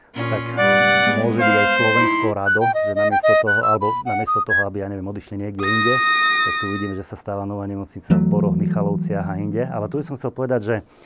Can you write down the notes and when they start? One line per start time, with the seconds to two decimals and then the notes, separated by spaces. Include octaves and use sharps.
0.14 A#2 C#4 F4
0.57 G2 G3 D5 F#5
1.03 G#3 B3
1.40 C5 F5
1.94 D#4 E4 C6
2.46 F#6
2.60 G5
2.74 D#5
2.95 D#5
3.11 G5
3.23 D#5
3.47 F#6
3.63 E6
3.81 B5
4.06 F#5
4.27 D#6
4.49 G#6
5.61 D#6 A#6
8.10 E3 F#3 A3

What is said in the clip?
tak môže byť aj Slovensko rado, že namiesto toho, alebo namiesto toho, aby, ja neviem, odišli niekde inde, tak tu vidíme, že sa stáva nová nemocnica v Boroch, Michalovciach a inde. Ale tu by som chcel povedať, že